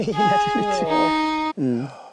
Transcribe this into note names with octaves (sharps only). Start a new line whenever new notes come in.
G#4
D#4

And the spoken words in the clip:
Heinä se nyt Joo. se. Mm.